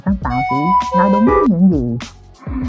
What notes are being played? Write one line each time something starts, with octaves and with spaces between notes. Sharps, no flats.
F#5
B5
C5
G4 G#4 B4 D6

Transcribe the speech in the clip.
sáng tạo chỉ nói đúng những gì.